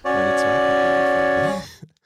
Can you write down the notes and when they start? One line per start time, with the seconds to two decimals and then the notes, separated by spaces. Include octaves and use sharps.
0.05 C#4 F#4 C#5 D5